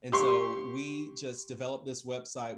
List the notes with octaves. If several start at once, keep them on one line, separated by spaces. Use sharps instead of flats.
G4 C6 C#6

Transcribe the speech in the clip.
And so we just developed this website.